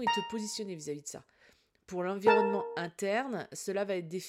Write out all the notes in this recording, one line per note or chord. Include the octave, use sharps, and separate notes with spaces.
A#5
A#4 A5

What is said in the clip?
et te positionner vis-à-vis de ça. Pour l'environnement interne, cela va,